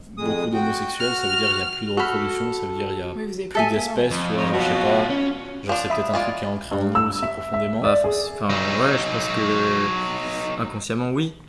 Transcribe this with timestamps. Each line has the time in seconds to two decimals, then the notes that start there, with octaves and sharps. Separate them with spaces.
0.18 F2 G#3 D#6
0.53 F#4 G5
1.00 F6
1.97 F#4 A4 B5 F6
3.55 A4 E5 G#5
4.11 F2
4.39 D#4 C#5
4.53 B2 F#3 F4 F#4
5.10 C#4
5.69 F3 D4
5.90 E5 B5 D#6
6.14 G#3 F4 D5
6.71 G2
6.95 E6
7.22 E5
7.54 E5
7.84 D5
8.04 G#4
8.50 F#3 D#4